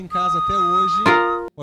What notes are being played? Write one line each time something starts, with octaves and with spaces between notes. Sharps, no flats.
D#6
F4 A#4 F5